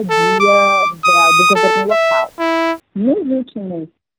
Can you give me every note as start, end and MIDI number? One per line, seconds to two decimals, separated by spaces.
0.10 0.35 69
0.40 0.88 86
1.04 1.51 87
1.55 1.81 69
1.91 2.22 76
2.39 2.72 64